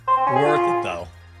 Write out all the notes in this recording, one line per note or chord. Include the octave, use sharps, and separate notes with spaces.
C5
C4
C#4
G#4
F4